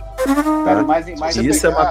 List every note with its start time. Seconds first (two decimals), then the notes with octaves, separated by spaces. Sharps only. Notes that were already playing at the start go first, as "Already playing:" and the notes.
0.18 C5
0.27 C#4
0.35 D4
0.44 D#4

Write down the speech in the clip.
Tá? Cara, mais, mais isso é uma...